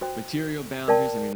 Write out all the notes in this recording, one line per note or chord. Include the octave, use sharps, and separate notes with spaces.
F#4 C5 G5
A#4 D5 F5 G5 A5